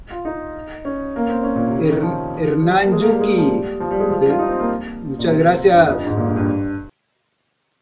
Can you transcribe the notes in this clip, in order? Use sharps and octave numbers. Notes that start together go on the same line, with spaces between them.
F4
D#4
C#4
A#3
C4
C#4
A#2
C3
C#3
D#3
F3
G3
A#3
G#3
A#3
G3
G#3
G3
F3
G3
F3
G3
G#3
F3
G3
F4
D#4
C4
A#3
A#2
C3
G2
F2
G2
G#2
A#2
G2
G2